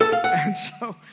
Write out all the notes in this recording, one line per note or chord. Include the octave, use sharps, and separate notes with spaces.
A4
F5
F#5